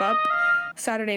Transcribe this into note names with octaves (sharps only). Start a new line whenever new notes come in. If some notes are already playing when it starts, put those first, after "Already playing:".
Already playing: D#5
F5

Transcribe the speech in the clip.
up Saturday